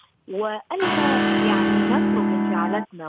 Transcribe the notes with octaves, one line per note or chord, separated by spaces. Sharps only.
G#3 A3 D4 E4 F#4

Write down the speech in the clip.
وألا يعني نترك انفعالاتنا